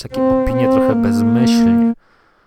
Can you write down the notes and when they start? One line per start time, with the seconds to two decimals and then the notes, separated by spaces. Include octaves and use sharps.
0.13 C4
0.53 C4
0.91 A#3